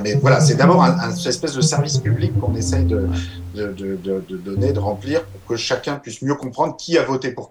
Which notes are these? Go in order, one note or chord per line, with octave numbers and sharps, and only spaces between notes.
C#3
C3
C#3
D#3
C#3
F3
D#3
C#3
C3
G#2
A#2
G#2
G2
F2
F2
G2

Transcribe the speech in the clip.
Mais voilà, c'est d'abord un, un, espèce de service public qu'on essaye de, de, de, donner, de remplir pour que chacun puisse mieux comprendre qui a voté pour